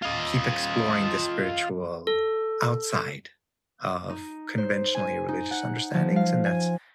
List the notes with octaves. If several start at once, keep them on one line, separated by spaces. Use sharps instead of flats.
F4 D#5
A4
D#4
C5
G#5
D#4
F#5
F3
F5
G#5